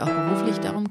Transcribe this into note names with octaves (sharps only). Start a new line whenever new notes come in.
E3 E5
G3
E3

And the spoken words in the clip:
auch beruflich darum